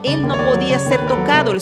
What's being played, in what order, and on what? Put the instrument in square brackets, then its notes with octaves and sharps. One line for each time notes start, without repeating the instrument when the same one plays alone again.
[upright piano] C#3 [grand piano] D5
[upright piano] D#2
[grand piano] C#5
[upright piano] D#2 [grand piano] D5
[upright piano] F#3
[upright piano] C#3 [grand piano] C#5
[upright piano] D#2 [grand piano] B4
[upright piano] D#2
[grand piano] A#4
[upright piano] F#3 [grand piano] A4
[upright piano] C3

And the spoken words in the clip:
él no podía ser tocado, el